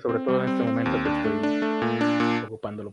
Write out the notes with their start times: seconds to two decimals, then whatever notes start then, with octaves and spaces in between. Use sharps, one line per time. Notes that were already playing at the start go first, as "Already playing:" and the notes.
0.09 C4
0.28 G3
0.47 C4
0.67 C4
0.86 D#2
1.05 D4
1.24 A3
1.43 D4
1.62 A3
1.82 A#2
2.01 D4
2.20 A#2